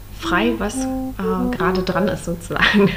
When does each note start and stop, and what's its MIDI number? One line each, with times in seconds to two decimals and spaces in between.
0.23 0.55 64
0.73 1.09 60
1.23 1.32 69
1.37 1.54 59
1.58 1.82 66
1.92 2.13 73